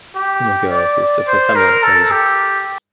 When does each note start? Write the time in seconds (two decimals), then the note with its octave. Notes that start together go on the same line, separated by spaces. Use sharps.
0.15 G4
0.71 D5
1.27 C5
1.55 A#4
1.83 A4
2.11 G4